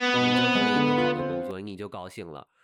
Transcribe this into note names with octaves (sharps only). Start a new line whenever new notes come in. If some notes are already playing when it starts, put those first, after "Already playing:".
Already playing: B3
B2
C4
G#3
D3
F4
C4